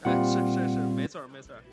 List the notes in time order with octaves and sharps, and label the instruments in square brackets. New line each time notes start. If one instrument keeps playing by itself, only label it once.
[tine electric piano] A#2 G3 C4 F4 F#5